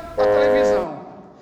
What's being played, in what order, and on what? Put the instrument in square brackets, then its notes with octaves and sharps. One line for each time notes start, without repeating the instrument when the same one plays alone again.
[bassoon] G#2